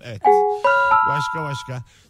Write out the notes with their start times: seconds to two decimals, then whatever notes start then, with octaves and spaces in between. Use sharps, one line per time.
0.25 G#4 F#5 G#5
0.64 C#5 B5 F6
0.91 A5 E6